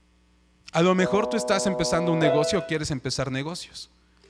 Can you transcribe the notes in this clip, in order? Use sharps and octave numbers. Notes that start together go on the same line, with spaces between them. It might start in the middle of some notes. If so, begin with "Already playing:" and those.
B2
B4 E5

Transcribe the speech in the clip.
A lo mejor tú estás empezando un negocio o quieres empezar negocios,